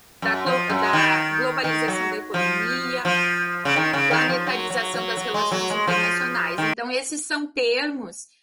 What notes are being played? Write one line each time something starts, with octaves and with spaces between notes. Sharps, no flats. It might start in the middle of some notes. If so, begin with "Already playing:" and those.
F#2
F3
F#2
D#3
D#3
F#3
F3
F3
C#3
D#3
C#3
D#3
F3
F#3
F#3
F#3
F#3
G#3
F#3
G#3
F3
D#3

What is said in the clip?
da, da globalização da economia, planetarização das relações internacionais. Então, esses são termos